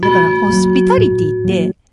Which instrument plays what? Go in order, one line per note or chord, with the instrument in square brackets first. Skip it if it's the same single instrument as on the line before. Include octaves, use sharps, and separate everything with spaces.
[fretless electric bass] A2 [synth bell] F#4
[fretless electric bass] F#3 A#3
A2
F#3 A#3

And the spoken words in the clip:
だから、うんホスピタリティって、